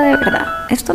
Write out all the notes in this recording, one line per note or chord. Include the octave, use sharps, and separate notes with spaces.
E5
F#6
G#6
F#6
E6